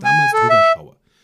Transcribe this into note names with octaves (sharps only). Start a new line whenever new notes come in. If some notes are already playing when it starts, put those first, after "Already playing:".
G#5
A4
E5